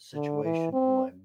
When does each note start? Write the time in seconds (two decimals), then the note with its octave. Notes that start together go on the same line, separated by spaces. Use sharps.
0.15 D3
0.45 E3
0.73 C4